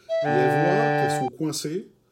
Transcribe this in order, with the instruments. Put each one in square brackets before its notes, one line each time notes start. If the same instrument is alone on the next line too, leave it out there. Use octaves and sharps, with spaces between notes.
[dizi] E5
[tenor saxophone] D3 [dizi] G5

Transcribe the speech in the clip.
et elles voient qu'elles sont coincées